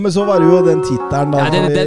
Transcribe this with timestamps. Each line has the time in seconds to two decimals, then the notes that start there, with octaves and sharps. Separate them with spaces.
0.20 F#4
0.34 F#3
0.51 C5
1.00 C#4
1.19 A4
1.44 D#3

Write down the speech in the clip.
men så var det jo den tittelen, da. Ja, det, det,